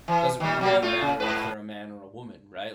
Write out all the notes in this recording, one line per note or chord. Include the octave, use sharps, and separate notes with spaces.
E3
D#3 G3
F#3 G3 A#3
A2 A3 F4
C#3
G#2 B4